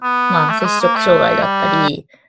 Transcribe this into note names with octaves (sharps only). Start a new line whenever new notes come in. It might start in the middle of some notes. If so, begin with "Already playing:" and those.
B3
A3
A3
G#3
A#3
A3
G3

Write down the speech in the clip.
まあ、摂食障害だったり、